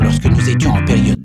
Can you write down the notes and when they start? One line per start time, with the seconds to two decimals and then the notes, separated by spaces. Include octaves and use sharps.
0.01 G1 A#3
0.25 B1 E2 G2 E3
0.38 G2 B2
0.62 G1 D#3
0.74 F2 D3
0.89 B1 G3 A#3 C4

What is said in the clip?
lorsque nous étions en période